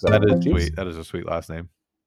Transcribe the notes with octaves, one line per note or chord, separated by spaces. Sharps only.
G#2 D5
F3 C4
D#2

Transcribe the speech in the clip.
That is like the Chiefs. sweet. That is a sweet last name.